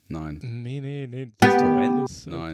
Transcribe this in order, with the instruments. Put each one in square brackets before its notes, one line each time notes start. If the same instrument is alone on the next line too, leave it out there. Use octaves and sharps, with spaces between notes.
[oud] B3 [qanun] G4